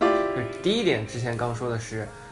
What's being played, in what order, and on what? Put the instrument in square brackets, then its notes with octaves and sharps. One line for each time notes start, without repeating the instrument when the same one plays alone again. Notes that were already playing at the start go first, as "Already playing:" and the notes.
[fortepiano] E4 F4 G4 D5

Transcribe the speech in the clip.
就是第一点，之前刚说的是，